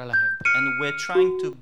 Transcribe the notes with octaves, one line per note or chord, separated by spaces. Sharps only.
G6
F6 C#7 D#7
F#4